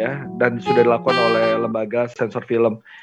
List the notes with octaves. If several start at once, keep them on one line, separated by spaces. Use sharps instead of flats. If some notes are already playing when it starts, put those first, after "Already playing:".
Already playing: F#3 E4
F#3
F3 G#4
F3 G4
C#4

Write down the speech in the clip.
ya, dan sudah dilakukan oleh lembaga sensor film.